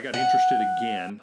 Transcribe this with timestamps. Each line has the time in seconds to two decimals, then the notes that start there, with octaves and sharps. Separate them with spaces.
0.14 F#5